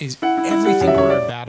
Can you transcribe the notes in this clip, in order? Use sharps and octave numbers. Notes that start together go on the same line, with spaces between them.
E4 F#5
E4
E4
G3 F#5
F#2
E5
F#2 C#5
D5